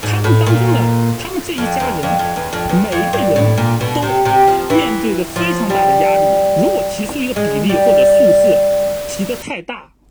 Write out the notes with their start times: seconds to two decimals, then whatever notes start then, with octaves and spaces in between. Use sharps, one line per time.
0.03 G#2
0.24 A2
0.46 A#2
1.58 F2
1.80 E2
2.03 F2
2.19 F2
2.36 E2
2.53 F2
2.69 E2
2.92 F2
3.13 G2
3.36 A2
3.58 A#2
3.81 B2
4.02 C3
4.25 C3
4.47 F3
4.70 E3
5.36 F3
5.70 G3
7.36 G#3
7.69 G3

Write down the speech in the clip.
他们当中的，他们这一家人，每一个人都面对着非常大的压力。如果提出一个比例或者数字提的太大，